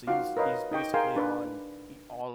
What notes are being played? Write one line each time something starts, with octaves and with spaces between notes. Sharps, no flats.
D#4 F4 F#4 F5 D6
A#4 B4 C#5 D#5 F5
D#4 D#5 G5 C#6
G#4 A#4 F5 G5 G#5 C6
D4 B4 D5